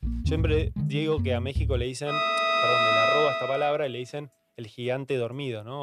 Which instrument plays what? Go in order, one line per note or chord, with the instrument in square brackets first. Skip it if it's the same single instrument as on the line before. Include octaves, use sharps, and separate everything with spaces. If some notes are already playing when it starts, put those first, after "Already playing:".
[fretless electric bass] A#1 C#3 A#3
E2 D3 A#3 C4
C2 F2 A2
D3 D#3 G#3
F#2 A#3
C#2 G#2
[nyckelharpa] E5 D#6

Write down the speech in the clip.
Yo siempre digo que a México le dicen, perdón, me la roba esta palabra, y le dicen el gigante dormido, ¿no?